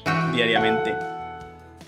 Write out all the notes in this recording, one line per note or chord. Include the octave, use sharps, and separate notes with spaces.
E3 F#4 G5
A4 F#5